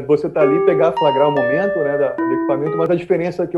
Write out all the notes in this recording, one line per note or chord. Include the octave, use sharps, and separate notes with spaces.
G4
A#5
D5
E4
G#4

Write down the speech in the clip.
Você tá ali, pegar, flagrar o momento, né, da, do equipamento, mas a diferença que